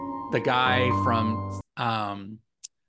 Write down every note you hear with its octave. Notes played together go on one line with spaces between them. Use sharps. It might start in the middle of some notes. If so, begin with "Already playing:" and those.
Already playing: F3 C#4 A#5 C6
A#3
G2 C6
C6